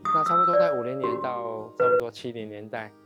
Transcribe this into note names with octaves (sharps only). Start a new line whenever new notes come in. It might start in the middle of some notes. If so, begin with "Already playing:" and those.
D#6
E6
D5
F#4
B4